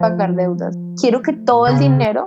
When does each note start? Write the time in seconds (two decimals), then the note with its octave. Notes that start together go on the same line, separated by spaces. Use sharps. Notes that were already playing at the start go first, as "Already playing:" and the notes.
Already playing: F3
1.01 G3
1.08 A3
1.23 F3
1.37 A3
1.52 A#2
1.67 C#3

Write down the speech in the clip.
pagar deudas. Quiero que todo el dinero,